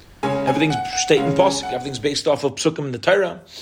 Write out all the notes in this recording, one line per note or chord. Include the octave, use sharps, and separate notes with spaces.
C#3 G#3 C#4 G#5
G#5
F#5
F#5
C#3 G#3 C#4 F5
G#5
F#5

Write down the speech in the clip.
Everything's state and posik. Everything's based off of psukim in the Torah.